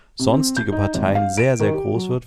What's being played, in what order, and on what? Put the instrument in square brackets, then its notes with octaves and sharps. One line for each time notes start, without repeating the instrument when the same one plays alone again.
[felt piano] C3
C4
G6
D#4
G#1
F5
D7
D#3
G4
F#3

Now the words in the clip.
sonstige Parteien sehr, sehr groß wird,